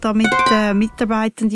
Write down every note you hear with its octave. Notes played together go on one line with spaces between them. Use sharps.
F#5
C5
D6
B5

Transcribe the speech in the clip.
damit äh, Mitarbeitende